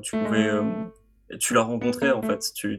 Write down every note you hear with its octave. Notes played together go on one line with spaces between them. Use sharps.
A3
G#3
A3
B3
A#3
A3